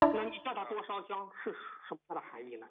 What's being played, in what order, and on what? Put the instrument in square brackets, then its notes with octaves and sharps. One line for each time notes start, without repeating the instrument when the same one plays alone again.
[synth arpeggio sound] D4 E4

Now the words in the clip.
那你叫他多烧香是什么的含义呢？